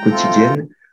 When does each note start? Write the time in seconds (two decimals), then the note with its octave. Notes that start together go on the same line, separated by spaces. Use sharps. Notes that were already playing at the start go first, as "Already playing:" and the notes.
Already playing: G5 A#5
0.10 A3 C4 F4 A4